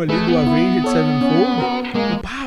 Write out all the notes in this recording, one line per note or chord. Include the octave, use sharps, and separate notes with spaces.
A3 G#4 B4
B3
E4
A4 C#5
C#4
F#4 A#4
G#3 A#3